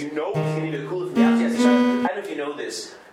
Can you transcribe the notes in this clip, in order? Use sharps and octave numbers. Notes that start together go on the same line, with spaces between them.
D#3
A#3
B3